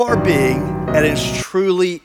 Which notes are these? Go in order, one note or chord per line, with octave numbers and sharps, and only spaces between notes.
A1 G2 D#3 F#3 D5
C2 A#2 F#3 D#5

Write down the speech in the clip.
our being, and it's truly